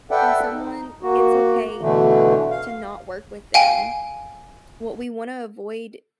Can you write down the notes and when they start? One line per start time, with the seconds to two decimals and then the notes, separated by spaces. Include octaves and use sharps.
0.11 A4 B4 D5 E5 F#5 G5
0.53 D#4
1.03 A#3 F#4
1.81 B2 D3 E3 A3
2.51 F5
3.54 F5 G5 G#5